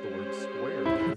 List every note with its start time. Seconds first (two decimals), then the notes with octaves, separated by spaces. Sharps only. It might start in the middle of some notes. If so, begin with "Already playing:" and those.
Already playing: G#3 C#4 G4 C5
0.86 E4